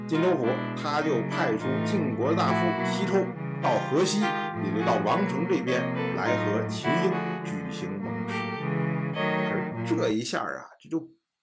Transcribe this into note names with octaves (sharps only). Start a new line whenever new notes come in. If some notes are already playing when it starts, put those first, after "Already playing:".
Already playing: B2 G#3
D#4 F4
B2 G#3 D4 E4
C#3 F#3 A#3 C#4 D#4
D4 E4
A2 E3 A3 D#4 F4
A2 F3 A3
E4 F#4
B2 F#3 A#3
C#3 E3 G3
F4 G4
D#3 G#3
F4 G4
A2 F3 A3
F#4 G#4
B2 F#3 A#3 B4 C#5
C3 F3 A#3 C#5 D#5
A4 B4
A2 F#3 A3 D#4 F4
D3 F3 A3 E4 F#4
F#4 G#4
D3 F3 G#3
A2 F#3 A#3
G4 A4
C#3 E3 G#3
D#3 F#3 A3 C#5 D#5
A#2 F#3 A#3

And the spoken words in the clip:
晋州府他就派出晋国大夫西抽到河西，也就到王城这边来和秦婴举行盟誓。可是这一下啊，这就